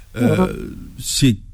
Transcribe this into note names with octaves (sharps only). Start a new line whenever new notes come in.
B3
D#3
F#3